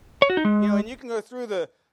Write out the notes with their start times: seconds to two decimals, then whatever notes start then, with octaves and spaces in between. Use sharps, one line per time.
0.22 C#5
0.30 F#4
0.37 D#4
0.45 G#3